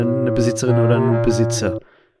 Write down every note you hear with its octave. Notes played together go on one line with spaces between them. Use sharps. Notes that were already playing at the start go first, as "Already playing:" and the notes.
Already playing: A2
A#2
C3
A#2
A#2
A2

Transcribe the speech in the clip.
eine Besitzerin oder einen Besitzer